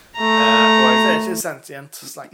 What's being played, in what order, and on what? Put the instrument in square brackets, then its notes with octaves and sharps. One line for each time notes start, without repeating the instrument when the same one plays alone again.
[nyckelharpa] A3 A#5